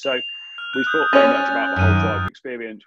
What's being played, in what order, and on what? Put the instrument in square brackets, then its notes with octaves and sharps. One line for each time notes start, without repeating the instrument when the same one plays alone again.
[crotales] F7
F6
F#6
D#6 G6
[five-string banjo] C#4 C#5 [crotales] A6 D#7
[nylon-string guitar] F#2 D#3 [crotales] F6 D#7